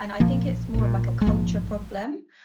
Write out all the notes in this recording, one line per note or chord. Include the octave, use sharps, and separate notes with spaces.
A#1 A#2 F3 A#3
A#1 A#2
G#3
A#1 G#2 F3 A#3